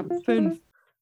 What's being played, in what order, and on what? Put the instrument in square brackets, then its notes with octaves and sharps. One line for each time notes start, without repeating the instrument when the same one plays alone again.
[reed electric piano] F4
F4
D#4
E4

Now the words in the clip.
Fünf. fünf.